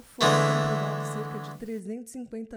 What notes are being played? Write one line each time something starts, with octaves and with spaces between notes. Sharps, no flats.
D3 E3 G#3 A3